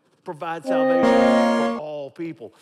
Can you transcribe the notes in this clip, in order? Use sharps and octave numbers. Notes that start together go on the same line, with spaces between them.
C4 D#5
A#3 F4 C#5 C6